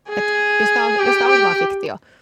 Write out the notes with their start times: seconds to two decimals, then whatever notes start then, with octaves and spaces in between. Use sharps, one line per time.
0.09 G#4
0.99 G4
1.28 G4